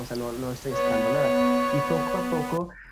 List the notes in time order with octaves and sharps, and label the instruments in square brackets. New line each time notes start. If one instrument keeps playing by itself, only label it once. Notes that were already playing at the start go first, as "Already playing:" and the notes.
[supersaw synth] B3 [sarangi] C#5